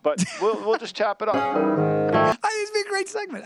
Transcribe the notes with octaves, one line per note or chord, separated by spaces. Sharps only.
C#4 G#4 C5 F5
E3 G3 C#4 D#4 A#4
G#2 D#3
F3 A3 A4 D5 G5